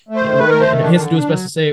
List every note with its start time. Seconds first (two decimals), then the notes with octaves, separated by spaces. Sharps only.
0.09 A3
0.16 C5
0.24 D#3
0.38 D#3 B4
0.49 A3 A#4
0.61 C5
0.68 D#3
0.83 D4
0.98 D3
1.13 D4
1.27 F#3